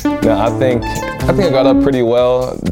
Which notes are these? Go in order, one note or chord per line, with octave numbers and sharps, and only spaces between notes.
D4
A2
A5
C5
C3
C#4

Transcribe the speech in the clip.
now I think I think I got up pretty well.